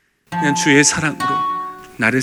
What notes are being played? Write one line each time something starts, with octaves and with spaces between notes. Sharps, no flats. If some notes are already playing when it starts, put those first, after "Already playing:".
F3
F#4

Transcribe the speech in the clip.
그냥 주의 사랑으로 나를